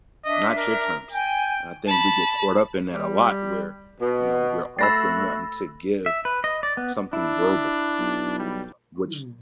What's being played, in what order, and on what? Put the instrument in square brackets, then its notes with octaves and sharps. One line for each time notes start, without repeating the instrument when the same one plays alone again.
[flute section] D4 E5 [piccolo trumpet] D#5
[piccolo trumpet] A#4
[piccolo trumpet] G5 [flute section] G#5
[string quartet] A5 B5
[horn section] G3
B2
[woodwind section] A3 F#4 [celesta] B5 A6 [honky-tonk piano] E6 A#6 C7
[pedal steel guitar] E5
B4
D#5
D5
B3
[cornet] D4 [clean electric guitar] E4
[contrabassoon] B1
[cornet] G3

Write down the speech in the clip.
not your terms. And I think we get caught up in that a lot where, you know, we're often wanting to give something verbal, which Mhm.